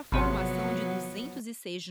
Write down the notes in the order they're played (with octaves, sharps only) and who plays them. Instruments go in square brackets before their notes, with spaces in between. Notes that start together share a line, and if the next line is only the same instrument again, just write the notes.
[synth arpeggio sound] G#1 C3 [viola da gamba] F3 F#3 B3